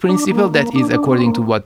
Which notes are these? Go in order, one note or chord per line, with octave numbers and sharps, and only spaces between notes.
D4
A#3
A#3
D4
D4
C4
A#3